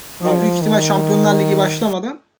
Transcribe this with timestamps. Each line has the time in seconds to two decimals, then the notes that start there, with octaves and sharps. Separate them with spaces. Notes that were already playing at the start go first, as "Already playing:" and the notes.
0.21 F3
0.62 D#3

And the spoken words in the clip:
Bu Aynen. büyük ihtimal Şampiyonlar Ligi başlamadan